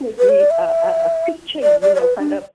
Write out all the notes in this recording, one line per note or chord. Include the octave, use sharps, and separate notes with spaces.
B4
C#5
D5
E5
D5
D5
C#5
B4
D4